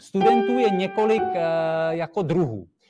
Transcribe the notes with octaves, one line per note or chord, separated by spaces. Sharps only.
G4 G5
F#4 F#5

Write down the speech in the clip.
Studentů je několik uh, jako druhů.